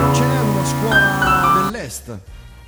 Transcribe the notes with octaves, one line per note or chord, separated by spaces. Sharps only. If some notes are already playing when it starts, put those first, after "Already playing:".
Already playing: E2 C#3 E3 E6
G6
F#6
E6
D6